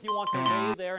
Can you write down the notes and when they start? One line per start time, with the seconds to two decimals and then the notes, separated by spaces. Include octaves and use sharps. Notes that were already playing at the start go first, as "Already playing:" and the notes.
0.08 C6
0.27 C6
0.34 C3
0.46 A2 C6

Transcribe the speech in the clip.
He wanted to lay there.